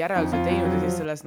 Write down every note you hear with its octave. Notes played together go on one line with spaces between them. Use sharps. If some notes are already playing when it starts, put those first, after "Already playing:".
F2 D#4
F2 F4
F2
F#3
F3